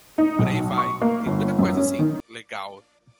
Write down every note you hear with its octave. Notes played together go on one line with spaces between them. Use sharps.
D#4
B1
C#6
A#3
G1
F#2
C#4
D#3